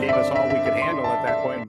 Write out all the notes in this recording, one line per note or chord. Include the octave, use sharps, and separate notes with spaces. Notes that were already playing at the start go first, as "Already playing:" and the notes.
Already playing: G2 D3 C4
E5
D5
E5
E5
E5
C6
A5
E5